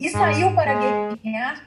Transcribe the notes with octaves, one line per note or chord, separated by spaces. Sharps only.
G#2 G#3
G#3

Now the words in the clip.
E saiu para guerrear